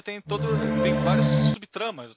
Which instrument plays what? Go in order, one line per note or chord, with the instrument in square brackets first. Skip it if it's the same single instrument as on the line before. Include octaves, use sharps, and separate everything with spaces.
[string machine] D#2 D3 A3 C5